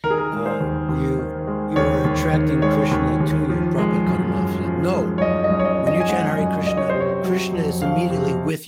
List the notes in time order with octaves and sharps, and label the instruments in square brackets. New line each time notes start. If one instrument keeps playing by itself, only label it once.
[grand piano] D#3 A#4
G#4
A#4
G#3
C5
D#2
D#2
D#3
G#3
D#2 C#5
D#2
D#3
G#3 C#5
D#2
D#2
F3
G#3
F#2
F#2
F3
G#3
C#5
F#2 D#5
D#5
F#2
C#5
D#5
F3
D#5
G#5
G#3 F#5
F#2 D#5
F#2 D#5
C#5
C3 C5
C#5
F#3
F2
F2 F5
C3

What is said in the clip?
uh, you you are attracting Krishna to you. And Prabhupada cut him off, said, no, when you chant Hare Krishna, Krishna is immediately with